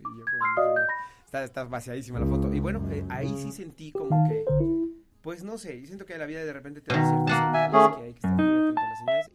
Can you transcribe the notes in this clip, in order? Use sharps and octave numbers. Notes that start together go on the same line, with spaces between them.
D6
G#6
C6 E6 F6 C7
F#4 D5 D#5 F5 D#6
G6
B5 A#6
C#2
F#2
C#3
G4
D#3 D#4 F5 A5
A4
A1 D3 A#4 C5
E4
B2 D#3
A#3 F#5 A5
E5 G#5
A3 C#4 G#4
F#2
D#4
A5
E5